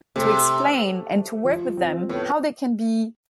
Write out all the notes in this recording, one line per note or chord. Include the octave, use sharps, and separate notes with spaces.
C3 A3
F3
C4
A2 B3